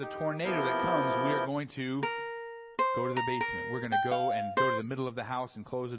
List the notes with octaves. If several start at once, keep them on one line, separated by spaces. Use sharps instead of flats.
D#4 G4
C3 F3 B3 E4 A#4 G6
A#4
C5
A#5
A#4
G5
F5
C5